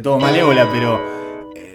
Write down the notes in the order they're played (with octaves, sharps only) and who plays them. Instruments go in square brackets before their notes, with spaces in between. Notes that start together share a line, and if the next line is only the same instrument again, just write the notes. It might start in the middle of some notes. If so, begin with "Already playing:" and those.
[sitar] B2 G#3 A3 [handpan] D#4 B4 D5 [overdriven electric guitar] B5